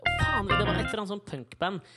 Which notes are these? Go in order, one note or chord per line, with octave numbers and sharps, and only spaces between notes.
D#1 F5
D#5 G5 A#5
C2 B2 E3 C5 D5 F5
F3 F#3 D#4
C4 F5